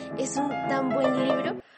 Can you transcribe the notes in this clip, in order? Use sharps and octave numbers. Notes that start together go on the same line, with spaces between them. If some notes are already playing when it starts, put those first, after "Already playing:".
Already playing: F2 E3 G#3 D5
E3 G#3
F2 G#5
F5
E3 G#3 F5
F2 E5
D5
E3 G#3 C5
D5
B2